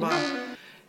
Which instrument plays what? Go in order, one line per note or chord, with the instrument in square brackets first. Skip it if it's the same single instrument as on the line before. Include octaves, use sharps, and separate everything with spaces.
[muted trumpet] B3 [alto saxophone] F4
[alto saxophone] D4
C#4
B3